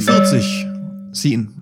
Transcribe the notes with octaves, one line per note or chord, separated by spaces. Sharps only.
G3 C#5